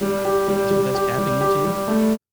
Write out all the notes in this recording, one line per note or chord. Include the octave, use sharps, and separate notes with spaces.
G3
G4
G3
G3
G4
G3
G4
G3
A3